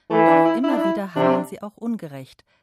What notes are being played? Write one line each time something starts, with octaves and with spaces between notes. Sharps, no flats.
E3 A3
D4
E4
E4
D4
E4
C3 D4
C4
D4